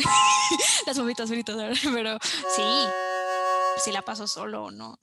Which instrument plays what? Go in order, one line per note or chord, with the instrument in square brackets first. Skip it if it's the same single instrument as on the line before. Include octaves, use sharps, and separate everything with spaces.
[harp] G#5 A5 B5 C6 E6 F6
[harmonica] F#4 C#5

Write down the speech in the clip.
las papitas fritas, pero sí, si la paso solo o no.